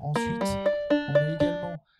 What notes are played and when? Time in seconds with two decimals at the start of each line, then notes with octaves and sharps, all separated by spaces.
0.16 A#3
0.41 G3
0.66 D5
0.90 D4
1.15 D5
1.40 D4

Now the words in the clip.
Ensuite, on a également